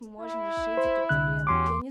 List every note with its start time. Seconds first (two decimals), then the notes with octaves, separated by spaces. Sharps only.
0.19 E4
0.77 C5
1.09 C2 D3 F#6
1.47 E2 C#4 F#4 G4 C6 D6